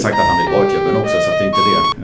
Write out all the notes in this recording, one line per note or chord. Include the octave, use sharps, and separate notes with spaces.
A#5
G4
D#5
C#6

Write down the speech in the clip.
sagt att han vill vara i klubben också så att det är inte det. Ja,